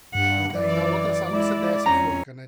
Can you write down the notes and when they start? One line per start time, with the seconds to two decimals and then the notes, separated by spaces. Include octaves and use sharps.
0.15 G2 F#5
0.55 F#2 E3 D5
1.30 G#3 E4
1.86 F2 C#4 A#5